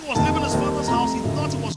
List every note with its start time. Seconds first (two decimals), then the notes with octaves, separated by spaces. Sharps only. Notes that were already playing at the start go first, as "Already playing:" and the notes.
0.15 F1 D#2 D#3 A5
0.52 D#2 D#3 G3 C4
0.88 F2 C3 F3 A3 A#5
1.24 G#1 F#2 D3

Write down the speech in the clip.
was living in his father's house, he thought he was